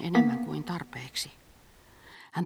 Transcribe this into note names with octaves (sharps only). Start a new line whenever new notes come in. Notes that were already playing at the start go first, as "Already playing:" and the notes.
A#3 B3 B6